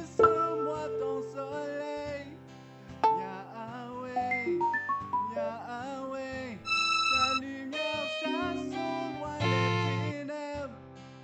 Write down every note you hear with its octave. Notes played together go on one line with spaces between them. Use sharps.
A4 E6
A4
F#5
C7
F4
A#5
A6
C#6
B5
D5
E6
E6
D#5
C4 D4 F#4
G4
A2 F3 F4 A4